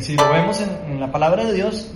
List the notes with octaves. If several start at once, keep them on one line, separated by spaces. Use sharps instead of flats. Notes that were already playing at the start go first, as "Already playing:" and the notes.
C3 A4 D5 B5